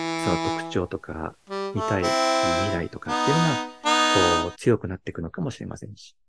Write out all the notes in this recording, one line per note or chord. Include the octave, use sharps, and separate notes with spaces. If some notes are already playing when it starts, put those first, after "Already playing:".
Already playing: E3
G3
A3
C4 E4
B3 D#4
B3 D#4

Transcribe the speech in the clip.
その特徴とか、見たい未来とかっていうのが、こう、強くなっていくのかもしれませんし。